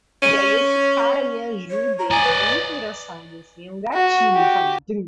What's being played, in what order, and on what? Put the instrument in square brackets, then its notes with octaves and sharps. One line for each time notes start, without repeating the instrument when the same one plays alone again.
[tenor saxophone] C#4
[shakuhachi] C#5
A#5
[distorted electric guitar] D5 D#5 [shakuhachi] G#5
[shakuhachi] B4
[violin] F#4
G4